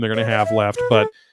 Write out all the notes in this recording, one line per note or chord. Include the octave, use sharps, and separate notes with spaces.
C#5
D5
F#5
E5
B4
A4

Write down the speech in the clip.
they're going to have left, but